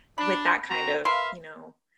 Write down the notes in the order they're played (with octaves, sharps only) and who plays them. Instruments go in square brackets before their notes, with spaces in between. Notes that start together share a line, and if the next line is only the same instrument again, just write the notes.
[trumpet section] D4 [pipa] B5
[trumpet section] C4 F#4 A#5
[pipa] A#4 B4 C6 [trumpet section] E5 F5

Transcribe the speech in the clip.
with that kind of you know